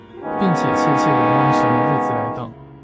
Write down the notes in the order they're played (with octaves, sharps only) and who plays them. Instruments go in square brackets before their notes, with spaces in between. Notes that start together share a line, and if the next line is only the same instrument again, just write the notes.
[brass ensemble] G#2 B2 D#3 A#3 B3 C#4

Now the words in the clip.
并且切切仰望神的日子来到。